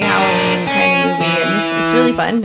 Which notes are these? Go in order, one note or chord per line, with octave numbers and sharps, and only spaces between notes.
D4 A#4
C#4
E3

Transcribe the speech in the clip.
Halloween kind of movie, and it's really fun.